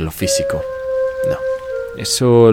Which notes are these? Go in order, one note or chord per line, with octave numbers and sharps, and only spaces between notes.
C#5
C5
A#4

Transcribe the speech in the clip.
lo físico. No, eso